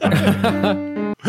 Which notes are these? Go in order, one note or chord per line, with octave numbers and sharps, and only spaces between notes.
G2
D4
G#3